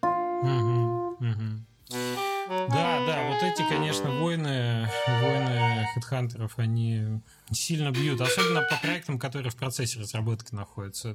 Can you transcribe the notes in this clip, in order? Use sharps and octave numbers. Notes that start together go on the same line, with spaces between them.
F4
B2
G4
F#3
C#4
B3
D3
G#4
D#4
D#2
G2
B3
A#4 D5 F#5 A#5
F#5 A#5
F4
B4
A#4 D6
F#5
A5
D4 A6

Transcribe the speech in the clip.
Угу, угу. Да, да, вот эти, конечно, войны, войны хедхантеров, они сильно бьют, особенно по проектам, которые в процессе разработки находятся.